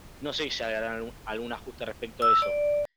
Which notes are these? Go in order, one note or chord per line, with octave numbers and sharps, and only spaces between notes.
E6
D5